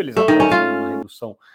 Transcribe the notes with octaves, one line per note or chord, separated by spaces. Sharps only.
A3
D#3
C#4
F4